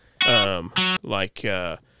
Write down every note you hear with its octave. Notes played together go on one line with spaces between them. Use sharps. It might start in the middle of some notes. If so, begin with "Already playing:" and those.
F#4
F#3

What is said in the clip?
um, like uh,